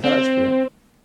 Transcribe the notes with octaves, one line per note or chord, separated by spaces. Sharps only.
C4